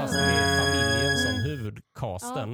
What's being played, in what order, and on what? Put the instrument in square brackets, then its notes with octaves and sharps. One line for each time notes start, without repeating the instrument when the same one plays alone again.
[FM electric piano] F2 F#6 [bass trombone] C#3 [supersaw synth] G#6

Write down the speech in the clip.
fast med familjen som Mm. huvudcasten.